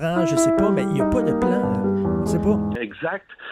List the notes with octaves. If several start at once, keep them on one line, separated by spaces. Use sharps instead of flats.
E4
E4
G3
G3
D#4
A#3
B3
G2
G3
E2
G#3
G#2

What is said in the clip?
je sais pas, mais il n'y a pas de plan. Là. On sait pas. Exact.